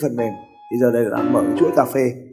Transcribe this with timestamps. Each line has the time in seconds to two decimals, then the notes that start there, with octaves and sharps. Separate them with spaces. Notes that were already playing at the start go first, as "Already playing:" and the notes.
0.18 G#5
1.16 G2 C#4 D4 F4 D5 E6
1.55 F4 G4 B4